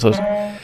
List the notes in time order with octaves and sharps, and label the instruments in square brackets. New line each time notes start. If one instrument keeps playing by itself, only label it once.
[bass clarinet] G3
G#3